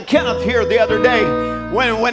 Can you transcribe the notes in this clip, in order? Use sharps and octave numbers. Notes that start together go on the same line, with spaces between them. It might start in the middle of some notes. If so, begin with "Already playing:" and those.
E2 G#3 C4 B4
A#1 A#3 D#4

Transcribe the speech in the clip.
Kenneth here the other day when, when